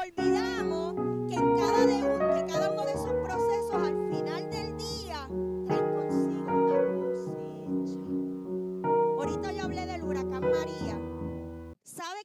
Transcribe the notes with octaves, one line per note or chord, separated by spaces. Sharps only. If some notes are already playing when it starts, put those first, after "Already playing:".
C#2 F#4
F#3 G#4
B2 G#4
C#2 A#4
G#4
A#4
C#2 B4
C#5
F#3 D#5
E5
D#3 D#5
C#5
D#2
B4
D#2 A#4
F#3 G#4
D#3
D#2
D#2
F#3
D#3 G#4
F#2
F#2 A#4
C#5
B4
F#3
B4
D#3
F#2
F#2
F#3
D#3 A#4
E2 G#4
E2
F#3
D#3 B4
E2
E2